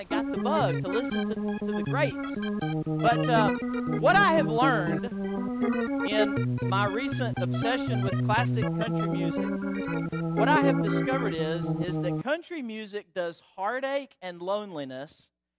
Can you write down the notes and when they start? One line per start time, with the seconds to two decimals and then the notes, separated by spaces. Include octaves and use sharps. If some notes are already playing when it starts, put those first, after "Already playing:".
0.11 C#4 E4
0.36 G#3 G4
0.55 G#4
0.61 C#3
0.68 B4
0.74 A#4
0.87 C#4
0.93 B4
1.11 G#3 G5
1.36 G#3
1.48 G#5
1.61 G#3
1.72 G#5
1.86 C#3 G#5
2.05 G5
2.11 C#4
2.24 E5
2.36 G#3
2.42 G5
2.61 D#3 G5
2.86 D#3
2.99 E5
3.08 D#5
3.12 D#3 C#5
3.23 D#5
3.36 B3 B4
3.48 B4
3.55 A#4
3.62 B3
3.74 A#4
3.87 D#3
3.93 G#4
4.12 G3 G4
4.37 D#3 D#4
4.62 D#3 D#4
4.87 G3 E4
5.11 G3
5.24 G4
5.37 B3
5.61 A#3 G#4
5.73 B4
5.81 A#4
5.87 C#4
6.00 A#4
6.11 C#4
6.19 G#4
6.37 B2 A#4
6.58 B4
6.62 B2 A#4
6.87 C#4 G#5
7.12 B2 G#5
7.37 B2 G5
7.54 E5
7.62 C#4 G5
7.87 B2 E5
7.95 G5
8.02 E5
8.08 C#5
8.12 B2 D#5
8.37 B2 C#5
8.62 E3 C#5
8.81 D#5
8.87 E3
8.99 E5
9.12 C#4
9.31 C#5
9.37 G3 B4
9.62 C#4
9.75 A#4
9.84 E3 B4
9.94 A#4
10.12 E3 A#4
10.37 C#4 G#4
10.55 G#4
10.62 E3 G4
10.87 C#4 G4
11.13 E3
11.38 E3
11.63 D#3
11.88 D#3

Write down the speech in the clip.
of got the bug to listen to, to the greats. But um, what I have learned in my recent obsession with classic country music, what I have discovered is, is that country music does heartache and loneliness